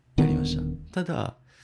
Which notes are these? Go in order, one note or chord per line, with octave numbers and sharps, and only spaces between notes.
D#1 D3 D#3 B3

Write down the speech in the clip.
やりました。ただ、